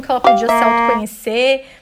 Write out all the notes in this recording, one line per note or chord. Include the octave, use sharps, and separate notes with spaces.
G4 F5
A#3 E5